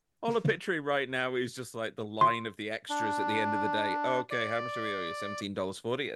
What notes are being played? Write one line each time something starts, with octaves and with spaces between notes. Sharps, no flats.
C6
D4
D5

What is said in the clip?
All I'm picturing right now is just like the line of the extras at the end of the day. Okay, how much do we owe you? Seventeen dollars forty.